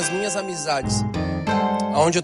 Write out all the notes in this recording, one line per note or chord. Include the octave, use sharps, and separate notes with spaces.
E4 G4 C5
B1 G#2 G#3
F2 D#3 D5
G2 G3 G#3 A4 C5 F#5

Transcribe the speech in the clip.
as minhas amizades, aonde eu